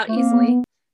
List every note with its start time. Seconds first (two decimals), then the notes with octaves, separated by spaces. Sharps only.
0.08 A3
0.16 A#3 C4
0.32 B3
0.48 B3